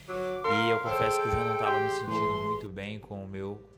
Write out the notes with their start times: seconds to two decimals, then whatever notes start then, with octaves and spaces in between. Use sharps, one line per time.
0.09 F#3 D6
0.44 A#4 F5 C6
0.86 G#3 A4 C5 G5
1.66 G4 G5 C6
2.08 A2 E3 G#3 C6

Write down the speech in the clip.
E eu confesso que eu já não estava me sentindo muito bem com o meu